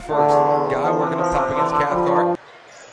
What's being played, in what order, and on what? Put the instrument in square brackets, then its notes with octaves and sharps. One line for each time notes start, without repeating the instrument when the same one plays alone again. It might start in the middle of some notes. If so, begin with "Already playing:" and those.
Already playing: [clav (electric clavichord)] F4
[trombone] D3 [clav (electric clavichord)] A3
[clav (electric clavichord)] E2
E2
E2
[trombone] E3 [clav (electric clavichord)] F3
[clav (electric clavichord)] C3
F3
C3
[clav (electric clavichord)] D3 [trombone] E3
[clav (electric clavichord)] D3
[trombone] F3 [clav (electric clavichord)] G3
[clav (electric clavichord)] G2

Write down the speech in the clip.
first. Guy working up top against Cathcart.